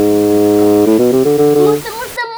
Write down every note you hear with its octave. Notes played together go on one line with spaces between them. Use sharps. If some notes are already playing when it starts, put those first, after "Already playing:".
Already playing: G#2
A2
B2
C3
D3
D3
D3